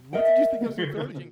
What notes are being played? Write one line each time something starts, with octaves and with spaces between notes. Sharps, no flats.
A#4 D#5 E5 F#5 G5